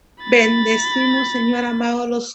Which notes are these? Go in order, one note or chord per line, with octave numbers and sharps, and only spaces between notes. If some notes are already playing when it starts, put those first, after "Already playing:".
B5 A6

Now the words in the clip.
Bendecimos, Señor amado, los